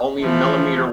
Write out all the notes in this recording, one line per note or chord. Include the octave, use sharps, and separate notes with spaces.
E3 F3 A3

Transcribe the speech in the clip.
only a millimeter